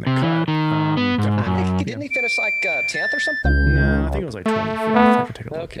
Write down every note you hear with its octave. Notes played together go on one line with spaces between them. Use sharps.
C3
E3
D#3
B3
G#2
F#2
D7
A6
C#2 G6
A3
B3